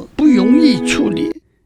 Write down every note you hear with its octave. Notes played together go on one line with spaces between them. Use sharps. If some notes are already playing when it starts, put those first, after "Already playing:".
B3 E4
G#4
E4
G#4
E4
E4